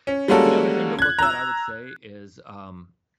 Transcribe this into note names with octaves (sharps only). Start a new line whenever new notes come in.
C#4
G3 G#3 A#3 C#4 F#4 A4
F#6 G#6
A#5 E6